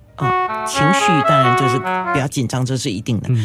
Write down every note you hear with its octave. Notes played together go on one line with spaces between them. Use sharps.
F#4
A3
C#4
G#4
E5
F#4
F#4
F#3
F4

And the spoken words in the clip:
啊，情绪当然就是比较紧张，这是一定的。